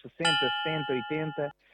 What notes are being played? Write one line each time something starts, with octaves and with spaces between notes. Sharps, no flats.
G#5 F6 A6 E7 F#7 G7